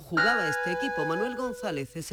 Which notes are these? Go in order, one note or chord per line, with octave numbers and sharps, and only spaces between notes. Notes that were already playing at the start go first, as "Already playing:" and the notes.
B4 G#5 F6 F#6 A#6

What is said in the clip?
jugaba este equipo. Manuel González es